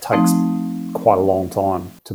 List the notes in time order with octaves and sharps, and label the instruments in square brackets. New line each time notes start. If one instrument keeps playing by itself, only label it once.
[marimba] F3 A3 C4 D#4